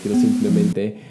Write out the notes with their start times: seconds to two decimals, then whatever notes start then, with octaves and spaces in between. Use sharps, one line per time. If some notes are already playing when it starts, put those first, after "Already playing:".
0.14 B3
0.48 F3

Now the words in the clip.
quiero simplemente